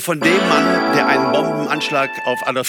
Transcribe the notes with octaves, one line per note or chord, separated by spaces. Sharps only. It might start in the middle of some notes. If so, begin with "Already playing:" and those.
A3 B3 C#4 E4 G4 D7
A5